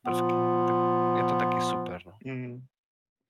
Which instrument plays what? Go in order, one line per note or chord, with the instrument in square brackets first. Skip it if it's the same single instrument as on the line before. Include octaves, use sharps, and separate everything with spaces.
[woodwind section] A#2 F3 B3 F4